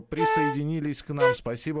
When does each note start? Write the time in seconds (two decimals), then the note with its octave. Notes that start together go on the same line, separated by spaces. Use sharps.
0.18 A4
1.20 B4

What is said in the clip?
присоединились к нам, спасибо